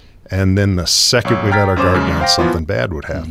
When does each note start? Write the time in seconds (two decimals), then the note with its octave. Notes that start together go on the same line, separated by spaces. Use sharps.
1.25 B1 C#5 E6
1.51 G5 A#5 F6 G#6 A6 B6
1.76 G1 C#4 C5 D6 E7
1.94 F#2 C#3 G#3
2.20 C5 F5 G5 A#6
2.38 E3 F3 B3 F4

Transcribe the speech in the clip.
and then the second we let our guard down, something bad would happen.